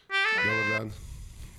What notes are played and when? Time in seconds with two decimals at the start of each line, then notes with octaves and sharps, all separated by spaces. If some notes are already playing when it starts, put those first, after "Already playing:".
0.12 G4
0.25 A4
0.38 B4
0.49 C5